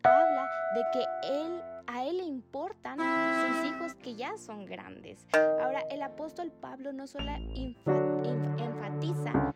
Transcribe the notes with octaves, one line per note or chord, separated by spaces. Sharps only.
E5 F#5
C4 E4 E5
D#3
A1 F7
D3 F#3 D4 F#4
C#2 D3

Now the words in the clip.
habla de que él a él le importan sus hijos que ya son grandes. Ahora, el apóstol Pablo no solo enfatiza